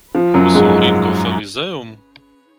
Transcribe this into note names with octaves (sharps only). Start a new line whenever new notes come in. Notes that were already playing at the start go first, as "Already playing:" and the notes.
F3
F#2 F#3
G#2 G#3